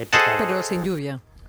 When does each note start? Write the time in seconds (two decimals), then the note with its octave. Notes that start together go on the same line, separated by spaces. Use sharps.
0.13 G#4 A4 C5 D#5 F#5 A5